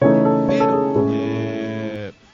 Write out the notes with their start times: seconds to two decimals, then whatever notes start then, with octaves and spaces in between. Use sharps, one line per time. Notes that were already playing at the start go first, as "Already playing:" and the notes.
0.01 C#3 E3 A3 D#4 C#5
0.25 A4
0.49 C#5
0.60 A4
0.72 G#4
0.95 A2 G#3 C#4 E4